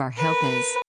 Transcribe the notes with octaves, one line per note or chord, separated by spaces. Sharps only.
A#4 B4